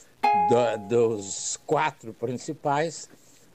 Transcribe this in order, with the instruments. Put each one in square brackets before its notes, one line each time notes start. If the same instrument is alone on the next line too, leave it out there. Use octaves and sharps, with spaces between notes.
[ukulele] G#4 F5 G#5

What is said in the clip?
do, dos quatro principais,